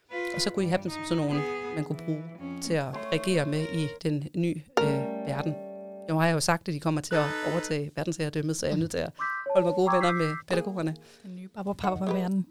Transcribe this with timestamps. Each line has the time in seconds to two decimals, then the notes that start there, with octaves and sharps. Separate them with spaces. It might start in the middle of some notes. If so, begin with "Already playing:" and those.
0.11 F4 B4
0.53 G2 G3
0.90 D#4
1.28 B3 G#4
1.92 E3
2.39 F2 C#4
2.93 A3 C#5 C6
3.60 A#4
4.77 G3 A3 C#4 A#4
7.11 D#4 A4 B4 F#6
9.19 C6 D6 E6 G6 B6
9.46 C#5 A5
9.86 G5 A#5 C#6 D6 E6 G#6
10.00 D6 E6 G6 B6 C7
10.50 A#3 G#4
11.84 D#3 F#5
12.07 G#3 G4 B4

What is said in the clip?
Og så kunne I have dem som sådan nogen, man kunne bruge til at reagere med i den nye øh, verden. Jeg har jo sagt, at de kommer til at overtage verdensherredømmet, så jeg er nødt til at holde mig gode venner med pædagogerne. Den nye baba papa for verden.